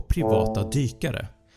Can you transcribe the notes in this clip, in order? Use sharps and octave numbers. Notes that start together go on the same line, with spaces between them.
A2